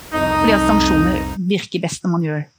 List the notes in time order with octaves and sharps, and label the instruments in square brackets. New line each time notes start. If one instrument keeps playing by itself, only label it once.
[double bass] C2 F2 [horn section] D#4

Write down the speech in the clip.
Fordi at sanksjoner virker best når man gjør